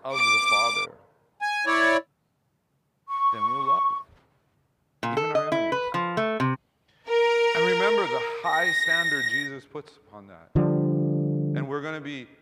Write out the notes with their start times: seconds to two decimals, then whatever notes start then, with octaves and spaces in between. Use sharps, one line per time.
0.15 D6
1.42 G#5
1.66 E4 C#5 D5
3.08 C#6
5.03 A#2
5.17 A4
5.35 D#5
5.52 E4
5.72 B4
5.94 F3
6.17 A3
6.40 C3
7.09 A#4
8.47 A#6
10.56 D3 F3 G3